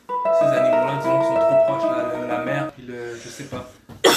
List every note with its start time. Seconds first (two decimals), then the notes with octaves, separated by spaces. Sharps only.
0.09 B4
0.25 E5
0.41 D#4
0.57 E5
0.73 A#4
0.88 A#4
1.04 E4
1.20 A#4
1.36 E5
1.52 E5
1.68 E4
1.83 D#4
1.99 D#4
2.15 A#4
2.30 D#4
2.47 D#4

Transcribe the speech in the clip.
ces animaux-là, disons, qui sont trop proches, la, la, mère, puis le, je sais pas.